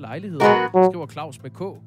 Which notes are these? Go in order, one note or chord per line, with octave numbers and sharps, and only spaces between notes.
F#3 G#3 B3 F#4 A#4
F#3